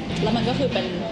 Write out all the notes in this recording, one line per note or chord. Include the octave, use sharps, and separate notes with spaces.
C#3 E3 F#3 A3 F4
F1
A#3 A#4 D#5